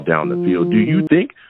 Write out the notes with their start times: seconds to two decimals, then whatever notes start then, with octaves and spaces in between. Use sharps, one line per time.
0.24 F3
0.87 D#3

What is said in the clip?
down the field. Do you think